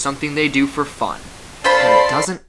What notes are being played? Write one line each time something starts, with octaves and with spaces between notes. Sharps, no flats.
F4 A4 C5 D5 B5 C7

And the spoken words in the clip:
something they do for fun and it doesn't